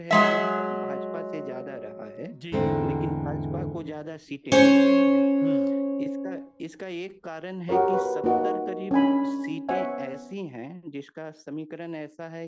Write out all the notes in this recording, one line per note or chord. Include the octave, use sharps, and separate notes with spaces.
F#3 G#3 E5
E2 G#2 D3 A3 C4 A4
C#4 C5 C#5
F#4 G4 A#4 C#5
B4
A#3 D#4 F#4 D#5
C#4 D4 G#5 B5
B3 C5 C#5 E5 F#5 G#5